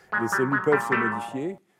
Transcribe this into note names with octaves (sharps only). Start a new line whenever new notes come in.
A#2 G#3
F#3 G3
F#3 G#3
A#2 G3
F#3 G3 A3
A#2
A#2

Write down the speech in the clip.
les cellules peuvent se modifier,